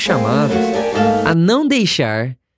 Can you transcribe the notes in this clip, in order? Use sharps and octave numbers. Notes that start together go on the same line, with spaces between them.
G#3 A#3 C4
A3 B4
F#3 A3 A#3 D#4 F4 F#4
D4 G4 A#4 D5 G#5
G#2 A3 A#3 E4 A4 F5